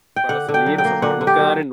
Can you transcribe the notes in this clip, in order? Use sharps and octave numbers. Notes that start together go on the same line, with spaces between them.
G5
D3 F#5
D3
G5
F#3
G5
A#3
D3 F#5
D3
G4
F#3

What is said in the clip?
para salir, o sea, para no quedar en